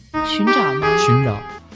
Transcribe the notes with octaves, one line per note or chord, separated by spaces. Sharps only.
D#4
G4
G#4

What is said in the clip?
寻找吗？寻找。